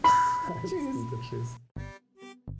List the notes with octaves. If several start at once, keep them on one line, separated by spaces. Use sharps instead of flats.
B5